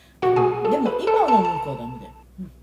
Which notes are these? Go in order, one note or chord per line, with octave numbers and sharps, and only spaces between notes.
B2 F#4 F#5
G#4 G#5
A4 A5
B4 B5
A4 A5
A4 A5
A5